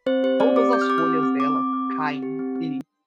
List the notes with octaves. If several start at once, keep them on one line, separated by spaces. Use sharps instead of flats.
C4 C5
G4 C5
C4 D5
G4 D6
C4 G6
F6
G4 D6
F6
C4
C4
C4 D6
C4
C4
G4
C4
G4
C4
C4